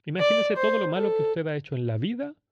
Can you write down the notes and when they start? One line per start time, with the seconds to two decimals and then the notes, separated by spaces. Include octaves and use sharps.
0.19 D5
0.57 C5
0.95 A4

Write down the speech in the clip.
Imagínese todo lo malo que usted ha hecho en la vida.